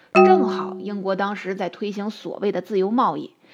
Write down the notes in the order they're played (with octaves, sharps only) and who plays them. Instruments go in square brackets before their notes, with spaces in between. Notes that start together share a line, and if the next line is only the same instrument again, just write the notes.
[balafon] G3 F#4 G5